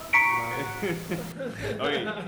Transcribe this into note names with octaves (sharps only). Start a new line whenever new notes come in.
A#5 C#6 B6 C#7 D7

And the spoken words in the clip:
No. Oye,